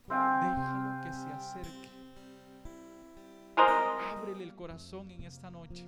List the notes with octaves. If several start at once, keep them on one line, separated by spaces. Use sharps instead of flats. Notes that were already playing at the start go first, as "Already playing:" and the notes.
C4 F5 G5 G#5
G#3 A#4 C5 D#5